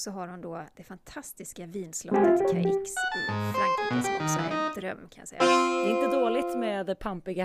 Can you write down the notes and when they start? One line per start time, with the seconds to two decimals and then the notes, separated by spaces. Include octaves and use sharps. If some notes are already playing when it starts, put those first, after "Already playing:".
2.11 G#3 C4 G4 G#5
2.23 F4 E5
2.40 G4 C#5
2.52 F3
2.65 G4
2.97 F#5
3.12 A5
3.29 G#2
3.54 C5
3.78 G#4
3.91 B2
4.04 G4
4.20 D#3
4.38 E3
4.51 D#4
5.40 C4 F4